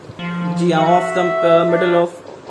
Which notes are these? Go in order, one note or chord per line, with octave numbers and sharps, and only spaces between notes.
F3
F#4 E5
D4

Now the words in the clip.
जी हाँ ऑफ़ स्टंप मिडल ऑफ़